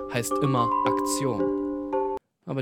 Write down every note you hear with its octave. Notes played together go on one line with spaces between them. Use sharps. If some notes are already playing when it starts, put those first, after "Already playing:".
Already playing: D4 G4 C5 D6
D4 G4 C5 D6
C#6
C6
B5
D4 G4 C5
D4 G4 C5
G4 C5 A5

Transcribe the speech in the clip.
heißt immer Aktion. Aber